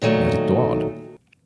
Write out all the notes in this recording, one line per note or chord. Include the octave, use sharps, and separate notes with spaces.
A#2 D#3 F#3 A3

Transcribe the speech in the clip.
rituaal.